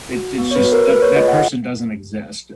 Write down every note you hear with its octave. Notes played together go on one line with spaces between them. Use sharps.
F#4
B3
C#5
B4
F#4
A#4
A#3 B4
C#5
F4 G#4 D#5
F#5